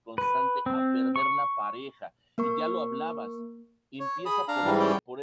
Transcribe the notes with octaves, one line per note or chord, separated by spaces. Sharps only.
B4
C4
C#6
A#3 A#4 C#6
C#5
G#4 B5 D#6
D4 F5 A#5
G#2 E3 G3
C#4 D5 G5